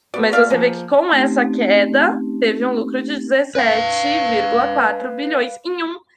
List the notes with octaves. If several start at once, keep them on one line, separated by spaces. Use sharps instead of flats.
A3 B3 F#4 D5
D5 E5 F5
F3 G#3 A#3
A3 C4 C#4 D#4 G4
B4 F5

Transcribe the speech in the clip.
Mas você vê que com essa queda, teve um lucro de 17,4 bilhões em um